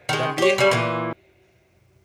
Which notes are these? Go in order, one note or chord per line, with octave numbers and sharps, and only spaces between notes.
D#3 G#3
G4 C#5
C#3 G3
A#2 E3